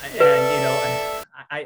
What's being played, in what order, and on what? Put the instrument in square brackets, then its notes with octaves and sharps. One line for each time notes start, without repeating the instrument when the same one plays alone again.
[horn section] A4 D5 E5 [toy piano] B4